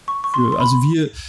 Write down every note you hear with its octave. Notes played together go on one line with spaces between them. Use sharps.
C#6
C#6
C6
C6
B5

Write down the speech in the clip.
für also wir